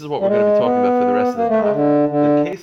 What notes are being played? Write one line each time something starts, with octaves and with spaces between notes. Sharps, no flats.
G3
G#3
B3
A#3
A3
G#3
D3
D3